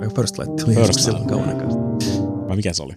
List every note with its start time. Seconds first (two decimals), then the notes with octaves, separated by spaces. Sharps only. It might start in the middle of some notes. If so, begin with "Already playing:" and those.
Already playing: G3
0.45 D#3
0.85 C3
1.26 C3
1.46 C3
1.66 A#2
1.86 G#2
2.06 G2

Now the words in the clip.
First Light oli First silloin Light, kauan niin. aikaa. Vai mikä se oli?